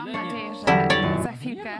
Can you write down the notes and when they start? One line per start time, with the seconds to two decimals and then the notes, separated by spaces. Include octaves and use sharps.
0.14 A#3 D4 C#5
0.67 E2 D3 F#3 G3 D4 E4
0.90 C#5 D5
1.02 D#1 F#2